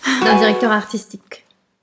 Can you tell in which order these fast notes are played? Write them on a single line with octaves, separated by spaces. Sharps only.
F#4 B4 G#5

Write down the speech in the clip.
d'un directeur artistique?